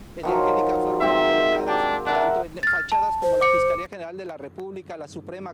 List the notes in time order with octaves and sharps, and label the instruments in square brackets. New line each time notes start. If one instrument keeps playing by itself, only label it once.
[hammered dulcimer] D#3 F3 F#3
[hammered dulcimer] G#2 D#3 C4 [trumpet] E5
[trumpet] D4 [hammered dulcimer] G4
[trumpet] D4 [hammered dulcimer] A#4 E5 F#5
[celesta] F6 A6
A5
[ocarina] C5
[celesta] D6 C#7